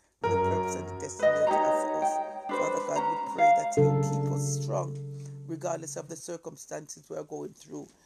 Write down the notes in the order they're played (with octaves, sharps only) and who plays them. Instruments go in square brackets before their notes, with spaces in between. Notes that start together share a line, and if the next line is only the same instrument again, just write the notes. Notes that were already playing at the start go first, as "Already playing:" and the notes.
[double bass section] F#2 [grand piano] A#4
[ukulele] B4 D#5
D#4 G4 C#5 A#5
G5
D4 B4 C5
C#4 A#5
F5
[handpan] C#3 F#3 D4 A4